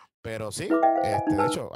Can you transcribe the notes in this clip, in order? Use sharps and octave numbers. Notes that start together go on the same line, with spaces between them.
E4 B4 E5 B5 D6
D#5 E5 G5
C5 F5
D#5 G#5
D#4
B4 G#5 A5 E6